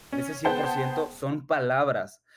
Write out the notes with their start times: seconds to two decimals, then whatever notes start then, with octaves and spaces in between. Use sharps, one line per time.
0.12 C#4
0.45 B3 G#4 C5 F#5 G5 A5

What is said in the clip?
de ese 100% son palabras.